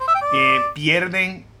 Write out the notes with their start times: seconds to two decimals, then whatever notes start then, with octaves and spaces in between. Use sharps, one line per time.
0.01 C5
0.08 E5
0.14 G5
0.21 D5